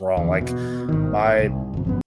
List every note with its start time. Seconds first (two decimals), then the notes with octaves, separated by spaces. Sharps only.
0.17 E2 D3
0.41 B2
0.89 G#1 D#3
1.38 C2
1.74 G1 F2
1.85 G#1 F#2 B3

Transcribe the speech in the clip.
wrong like my